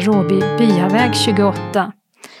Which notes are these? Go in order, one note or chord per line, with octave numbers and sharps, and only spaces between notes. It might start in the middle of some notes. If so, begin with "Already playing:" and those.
Already playing: A2 G5
D3
D3 G#5
C4 A5
A5
G#2 G#5
C4
F3 A5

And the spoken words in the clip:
Råby byaväg 28